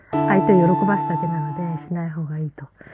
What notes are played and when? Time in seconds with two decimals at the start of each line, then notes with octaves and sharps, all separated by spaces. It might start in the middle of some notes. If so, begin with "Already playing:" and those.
0.13 D3 E4 E5 A5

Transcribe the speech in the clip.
相手を喜ばすだけなのでしない方がいいと。